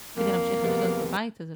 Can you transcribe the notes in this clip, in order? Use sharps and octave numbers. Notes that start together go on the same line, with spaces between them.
F2 A#3
C3 F3 G#3 B3